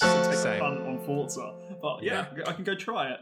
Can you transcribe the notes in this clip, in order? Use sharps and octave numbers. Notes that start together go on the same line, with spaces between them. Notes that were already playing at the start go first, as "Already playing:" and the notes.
F3 A3 F#4 A4 F#5